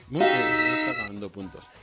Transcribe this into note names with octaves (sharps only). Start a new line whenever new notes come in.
D#4 F#4 G4 D#5 F5 E6 B6